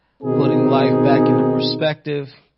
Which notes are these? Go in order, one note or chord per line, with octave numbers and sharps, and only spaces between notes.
B2 D#3 C4 D#4 G#4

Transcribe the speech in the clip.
putting life back into perspective,